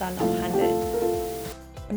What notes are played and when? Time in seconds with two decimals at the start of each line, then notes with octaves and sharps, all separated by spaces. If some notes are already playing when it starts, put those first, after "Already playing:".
0.20 C2 A#2 F3 A3 F4 A4
0.53 G4
0.61 F4 A4
0.94 A#4
1.01 F4 A4